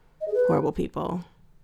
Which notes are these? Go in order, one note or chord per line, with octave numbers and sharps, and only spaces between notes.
D#5
G#4
B4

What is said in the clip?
horrible people.